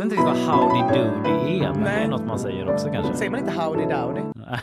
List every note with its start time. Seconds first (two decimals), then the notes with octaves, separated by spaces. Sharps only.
0.17 B2 F#3 B3 E4 B5
0.52 B2 F#3 C#4 E4 B5
0.62 A5
0.70 B5
0.79 G5
0.88 A2 F#3 A3 D4 C#5
1.24 F#2 D3 A3 E4 B4
1.60 D2 C#3 G3
1.96 G2 E3 A3
2.32 C#2 B2 G3
2.67 G2 D3 A3 D4 D5
2.98 A4
3.03 C#2 B2 F#3 B3 D4 B4
3.38 G2 E3 G3 B3 E4
3.75 E2 B2 F#3 C#4 E4 A4
4.11 D3 A3 E4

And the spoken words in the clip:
vet inte riktigt vad Howdy Doody är men Nej. det är något man säger också kanske. Säger man inte howdy dowdy?